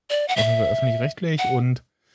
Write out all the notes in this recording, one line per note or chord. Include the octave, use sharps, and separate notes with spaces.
D5
F#5
E5
F#5